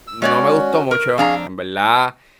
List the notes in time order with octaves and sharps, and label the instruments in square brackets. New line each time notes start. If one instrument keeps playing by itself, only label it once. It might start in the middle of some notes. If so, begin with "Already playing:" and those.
[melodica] E6
[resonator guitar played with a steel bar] G#3 C#5 D5 [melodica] C#4 F#4
[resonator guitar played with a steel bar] A#4
[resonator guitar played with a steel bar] F2 D4 A#5 [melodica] G#4 F5